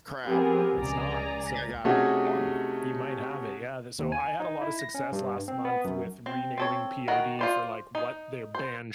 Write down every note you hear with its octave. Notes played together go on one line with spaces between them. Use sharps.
F3 B3 C4 G4 G#4 A#4
C#2 G#4 D5 G#5 A#5
C3 A3 C#4 D#4 F#4 G#4
D#2
G#5
D#4
E4
A#6
C#4
G2
C4
B3
F#2
C4
C4 A4 C#5
D#3 F#4 A#4 F#5
F4 C5 D5
D#4
C5